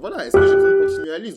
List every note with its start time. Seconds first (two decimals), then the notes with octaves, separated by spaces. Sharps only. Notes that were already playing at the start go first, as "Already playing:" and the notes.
0.34 G4 F#6